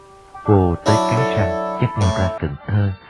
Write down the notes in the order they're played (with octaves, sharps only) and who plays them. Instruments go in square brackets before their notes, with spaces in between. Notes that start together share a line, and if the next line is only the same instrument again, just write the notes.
[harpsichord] F#3 D4 [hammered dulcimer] E4
[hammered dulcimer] A4
[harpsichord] A2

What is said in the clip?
cô tới cái răng, dắt nhau ra Cần Thơ,